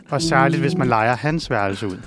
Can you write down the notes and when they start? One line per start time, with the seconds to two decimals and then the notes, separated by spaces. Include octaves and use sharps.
0.19 E3 E4
0.68 F#3 F#4